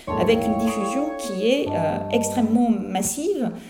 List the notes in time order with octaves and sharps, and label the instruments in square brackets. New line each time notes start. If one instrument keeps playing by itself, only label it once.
[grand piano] A#1 D#2 G#2 [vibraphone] A4 A5 C6 [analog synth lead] C#5
[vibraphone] E4 F5 G5
[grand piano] A4 C#6 D#6
[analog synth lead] G2 [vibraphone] D#5 A5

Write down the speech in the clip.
avec une diffusion qui est extrêmement massive,